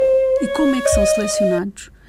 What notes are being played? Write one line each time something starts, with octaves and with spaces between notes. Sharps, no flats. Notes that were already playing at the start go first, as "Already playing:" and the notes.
Already playing: C5
C#5
D#5
D#5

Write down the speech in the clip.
e como é que são selecionados